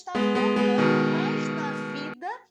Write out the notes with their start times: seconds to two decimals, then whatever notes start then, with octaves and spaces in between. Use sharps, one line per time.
0.15 G#3 B3
0.35 G#3 B3
0.56 G#3 B3
0.78 B2 D#3